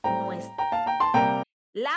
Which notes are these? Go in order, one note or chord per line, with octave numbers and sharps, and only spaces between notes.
A2 G3 C4 G5 A#5
G5 A#5
F5 A5
G5 A#5
A5 C6
C3 G3 A#3 G5 A#5